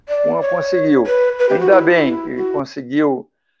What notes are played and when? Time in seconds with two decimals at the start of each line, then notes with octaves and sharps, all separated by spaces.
0.09 D5
0.41 C#5
1.06 B4
1.39 B4
1.49 G4
1.60 F#4
1.71 E4
2.04 E4
2.36 F#4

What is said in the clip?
como conseguiu. Ainda bem que conseguiu